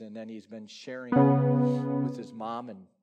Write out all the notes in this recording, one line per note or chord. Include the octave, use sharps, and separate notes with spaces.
C#3 B3